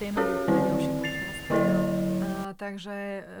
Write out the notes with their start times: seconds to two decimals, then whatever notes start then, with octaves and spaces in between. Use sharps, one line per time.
0.17 C#4 F#4 G4 A4 C#5
0.48 D3 D#3 C4 E4 D5
1.04 A6 C7 F7
1.50 D3 F#3 E4 A4 C#5 D#5